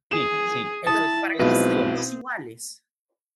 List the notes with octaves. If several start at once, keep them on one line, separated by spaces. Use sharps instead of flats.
G#4 G#5 E7
E4 A5 D#6
B1 B2 F3 G#3 C4 E4 B4